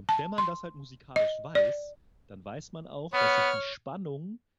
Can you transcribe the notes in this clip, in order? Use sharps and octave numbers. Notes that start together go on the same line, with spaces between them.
A5
C6
D#5
D5
B3 C#5 F6